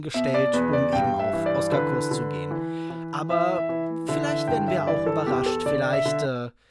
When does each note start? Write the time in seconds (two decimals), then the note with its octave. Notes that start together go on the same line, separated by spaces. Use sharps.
0.14 B2 E5
0.34 D5
0.53 E2 B4
0.73 D5
0.93 G2 G5
1.19 E5
1.33 E3
1.46 D5
1.72 D3 B4
2.11 D3
2.51 E3
2.90 E3
3.29 E3 E5
3.55 E5
3.69 E3
4.08 D3 E5
4.28 E5
4.48 G2 G5
4.68 E5
4.87 E3 D5
5.06 A4
5.26 E2 G4
5.46 A4
5.66 D3 D5
5.93 E5
6.05 D3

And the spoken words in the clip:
gestellt, um eben auf Oscar-Kurs zu gehen. Aber vielleicht werden wir auch überrascht. Vielleicht äh,